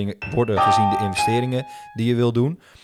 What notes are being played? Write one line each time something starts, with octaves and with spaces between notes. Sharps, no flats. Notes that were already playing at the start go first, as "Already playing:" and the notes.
E7
D#5 G5 A5 D6 D#6
G#5 D#7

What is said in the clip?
worden, gezien de investeringen die je wil doen.